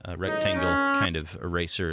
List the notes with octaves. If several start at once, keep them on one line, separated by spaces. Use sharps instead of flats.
A1 G#2 F#3 D#4
G#1 G#2 D#3 C#4